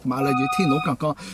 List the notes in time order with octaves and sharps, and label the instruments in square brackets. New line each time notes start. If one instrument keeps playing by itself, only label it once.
[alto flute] F#5 [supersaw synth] D#6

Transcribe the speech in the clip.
咁么阿拉就听侬讲讲，